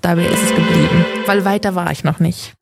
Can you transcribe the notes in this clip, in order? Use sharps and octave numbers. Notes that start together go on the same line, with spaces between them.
G3 A3 B4 C5